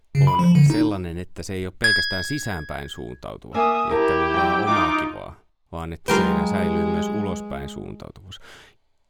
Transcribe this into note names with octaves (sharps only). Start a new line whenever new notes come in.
C#3
B5
F3
D3
D#4
G#6
A#3 D5 E5 G#5 D#6
E4 G4 A#4 A5
F#3 G5
E3 D#4 F4 D6
F#3 G#3 F4 G4 A#4 B4 G5